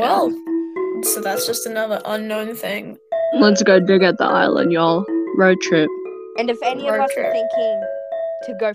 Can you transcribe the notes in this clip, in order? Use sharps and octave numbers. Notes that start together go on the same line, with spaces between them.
E4
E4
F#4
A4
B4
B4
B4
A4
E5
C#5
B4
B4
C#5
B4
A4
E4
F#4
F#4
F#4
F#4
A4
A4
B4
C#5
E5
E5
C#5
E5
C#5